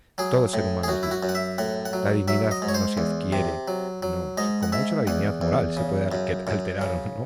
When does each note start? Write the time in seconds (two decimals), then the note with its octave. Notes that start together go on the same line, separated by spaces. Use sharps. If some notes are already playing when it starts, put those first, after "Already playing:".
0.18 F#3 G#4
0.54 A2
0.83 G#4
0.88 F#2 F#4
1.03 E4
1.11 F#4
1.23 F#2
1.29 F#5
1.35 E5
1.58 A2 F#5
1.85 F#5
1.93 F#3
2.28 F#3 E5
2.51 D#5
2.62 G#2
2.69 C#5
2.74 C5
2.98 E2
3.33 C3
3.68 F#3
4.03 F#3
4.37 G#2 D#5
4.63 F#5
4.72 G#2 E5
5.07 E2 F#5
5.41 E2
5.77 C#3
6.12 F#2
6.47 F#2
6.81 C#3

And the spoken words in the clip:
todo ser humano es digno. La dignidad no se adquiere no, con mucho la dignidad moral se puede alterar, ¿no?